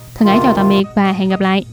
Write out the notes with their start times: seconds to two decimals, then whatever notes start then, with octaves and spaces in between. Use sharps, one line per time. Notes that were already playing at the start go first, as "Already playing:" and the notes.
0.24 D2 C3 D#3 F4
0.58 F4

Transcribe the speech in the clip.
Thân ái chào tạm biệt và hẹn gặp lại.